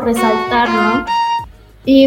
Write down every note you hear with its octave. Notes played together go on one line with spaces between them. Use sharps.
F#4
F4
A#5